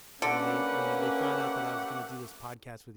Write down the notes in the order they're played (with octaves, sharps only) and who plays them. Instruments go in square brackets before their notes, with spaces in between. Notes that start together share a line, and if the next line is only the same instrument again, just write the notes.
[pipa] D3 [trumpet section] A3 G4 F#5 [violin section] A#3 C#4 B4